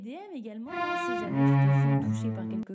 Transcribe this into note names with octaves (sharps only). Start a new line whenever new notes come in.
F4
C#3
A2